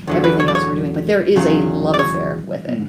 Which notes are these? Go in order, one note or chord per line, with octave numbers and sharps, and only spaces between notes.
E2 D3 F#3
B4
C#5
D5
C#5
E2 C#3 F#3
D5
C#5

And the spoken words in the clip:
everything else we're doing. But there is a love affair with it.